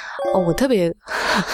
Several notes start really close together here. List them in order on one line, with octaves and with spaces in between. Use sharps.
C#5 G5 F4 D5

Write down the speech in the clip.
哦，我特别，